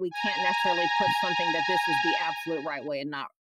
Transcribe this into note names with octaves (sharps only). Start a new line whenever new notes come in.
G#5 A#5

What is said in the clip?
We can't necessarily put something that this is the absolute right way and not